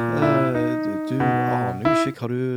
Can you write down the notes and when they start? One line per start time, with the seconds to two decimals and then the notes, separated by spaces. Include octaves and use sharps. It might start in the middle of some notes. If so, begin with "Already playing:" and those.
Already playing: A#2
0.22 E4
0.55 D#4
1.20 B2
1.85 E4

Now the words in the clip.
Eh, du, du, aner jo ikke hva du,